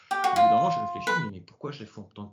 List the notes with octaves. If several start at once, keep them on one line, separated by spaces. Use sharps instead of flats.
G4
F#4
F4
B4